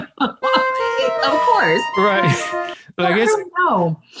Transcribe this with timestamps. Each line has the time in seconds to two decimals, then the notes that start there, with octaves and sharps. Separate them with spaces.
0.43 C5
0.80 A#4
1.02 E5
1.18 D#5
1.31 B5
1.61 A#5
1.93 C6
2.16 F4
2.40 D#5
2.52 F4